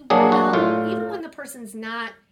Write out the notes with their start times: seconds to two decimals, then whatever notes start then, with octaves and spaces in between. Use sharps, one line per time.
0.10 F#3 A#3 D4 G#4
0.32 F#4
0.53 A2 F4